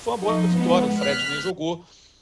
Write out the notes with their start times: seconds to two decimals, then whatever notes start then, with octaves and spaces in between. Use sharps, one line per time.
0.22 F3 D#4
0.54 G#3 B3
0.98 F6 F#6 B6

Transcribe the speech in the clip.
foi uma boa vitória. O Fred nem jogou.